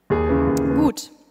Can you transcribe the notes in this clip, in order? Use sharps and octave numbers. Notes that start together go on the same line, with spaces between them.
D#2 G#4
C#3 E3
D#2
C#3 E3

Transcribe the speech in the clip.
Gut,